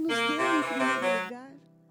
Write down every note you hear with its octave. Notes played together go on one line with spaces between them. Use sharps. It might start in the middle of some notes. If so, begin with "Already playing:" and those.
A#3
C3
E3
C3
F#3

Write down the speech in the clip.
nos deu em primeiro lugar.